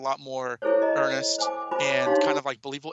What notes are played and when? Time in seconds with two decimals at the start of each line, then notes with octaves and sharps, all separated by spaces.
0.62 E4 G#4 A4 C5 C#5
0.82 D#5 A#5
1.38 C5 G5 G#5 D6
1.71 F4 C5 G#5 B5 D6
1.85 C#5 D6
2.06 D4 D#4 G4 C#5 F5 C6